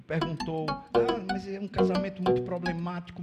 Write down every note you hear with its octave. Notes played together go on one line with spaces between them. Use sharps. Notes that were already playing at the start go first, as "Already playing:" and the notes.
E4
A5
C#4
A#2
E4
F#5
F#2
D4
B2
G#5